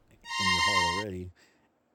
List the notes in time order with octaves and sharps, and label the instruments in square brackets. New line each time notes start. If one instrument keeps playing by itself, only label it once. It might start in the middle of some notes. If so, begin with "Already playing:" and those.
[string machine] A#5 C6